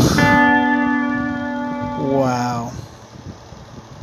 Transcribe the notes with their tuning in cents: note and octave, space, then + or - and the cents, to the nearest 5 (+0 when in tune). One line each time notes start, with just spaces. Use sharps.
B3 +0 D4 -25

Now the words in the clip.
wow.